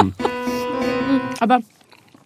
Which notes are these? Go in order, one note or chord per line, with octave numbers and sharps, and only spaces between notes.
B3
B3
C4
B3
C4
B3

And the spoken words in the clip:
Aber